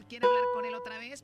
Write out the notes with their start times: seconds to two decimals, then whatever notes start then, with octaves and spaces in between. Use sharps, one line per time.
0.23 B4